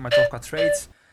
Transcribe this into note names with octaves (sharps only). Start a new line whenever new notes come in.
D5
D5